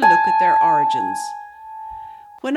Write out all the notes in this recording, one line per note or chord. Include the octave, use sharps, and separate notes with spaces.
G#5 A5